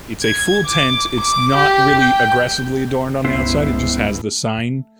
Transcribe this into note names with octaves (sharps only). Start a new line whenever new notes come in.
G#6
D6
D6
G4
G5
C#2 G2 B3 E4 C5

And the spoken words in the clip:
It's a full tent. It's not really aggressively adorned on the outside. It just has the sign